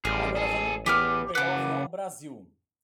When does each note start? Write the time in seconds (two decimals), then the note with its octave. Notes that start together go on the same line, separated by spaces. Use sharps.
0.05 A1 G3 G#4 F6
0.36 G#4 A4
0.86 E3 B3 G4 D6 F6
1.35 C#3 B4 F#5 D6